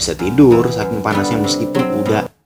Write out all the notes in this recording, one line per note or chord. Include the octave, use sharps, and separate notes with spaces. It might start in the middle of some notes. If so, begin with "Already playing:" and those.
F#2
E3 B3
F#2
D3 G3 B3
C3
F#3 C4
B2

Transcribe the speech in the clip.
bisa tidur, saking panasnya meskipun udah